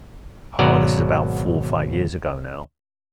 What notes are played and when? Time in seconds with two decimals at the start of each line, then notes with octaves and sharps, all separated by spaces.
0.59 G#1 B2 F#3 D5 F#5 A#5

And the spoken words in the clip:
oh, this is about four or five years ago now.